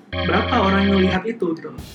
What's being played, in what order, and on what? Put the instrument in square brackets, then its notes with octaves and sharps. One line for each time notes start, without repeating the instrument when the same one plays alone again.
[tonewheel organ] F2 C#5 D#5 G5 C6 C#6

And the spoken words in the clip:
berapa orang yang ngelihat itu gitu.